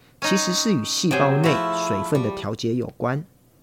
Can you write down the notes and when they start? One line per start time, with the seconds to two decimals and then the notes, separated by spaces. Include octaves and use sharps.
0.22 C#4 D#4
1.11 C3 F#3 G#4 C5 G5
1.44 F3 A3 E4 F#4
2.15 G3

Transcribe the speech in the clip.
其实是与细胞内水分的调节有关。